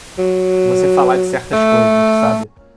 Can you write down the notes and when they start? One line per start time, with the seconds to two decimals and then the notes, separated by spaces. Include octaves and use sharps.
0.18 F#3
1.53 A3